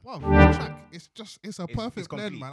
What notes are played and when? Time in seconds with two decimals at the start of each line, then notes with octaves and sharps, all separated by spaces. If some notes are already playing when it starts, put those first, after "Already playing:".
0.22 D#2 D3 G3 D4 G4